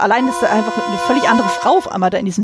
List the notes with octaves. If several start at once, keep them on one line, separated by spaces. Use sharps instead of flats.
F4 B4